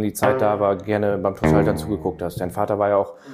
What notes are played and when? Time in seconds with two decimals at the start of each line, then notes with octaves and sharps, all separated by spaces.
0.23 C3
1.44 D#2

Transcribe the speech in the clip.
die Zeit da war, gerne beim Tosaltern zugeguckt hast. Dein Vater war ja auch